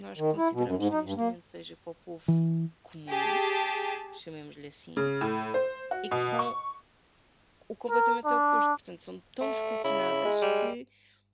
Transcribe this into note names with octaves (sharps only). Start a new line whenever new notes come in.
D#3
E4
B2
F#2
G#2
D#4
G2
A#3
E3
G4 G#4 A5
C#3
A2
C5
F#4
B2
C#6
A#4
D4
A3
C#3 E4
G#3
G3